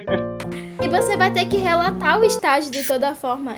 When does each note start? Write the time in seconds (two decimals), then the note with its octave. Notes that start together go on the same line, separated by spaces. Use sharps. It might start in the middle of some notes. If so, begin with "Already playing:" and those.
0.07 A#1 C5 D5
0.44 F3
0.79 A#1 C5
0.89 C#5
0.97 A#4 C5
1.15 A#2
1.51 B1
1.87 F#3
2.23 A4 B4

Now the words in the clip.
E você vai ter que relatar o estágio de toda forma.